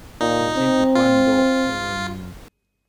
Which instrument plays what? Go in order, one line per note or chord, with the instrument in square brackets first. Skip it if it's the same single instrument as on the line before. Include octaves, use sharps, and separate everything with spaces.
[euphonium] A#2 [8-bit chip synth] D#4
[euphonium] C4
[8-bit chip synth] F4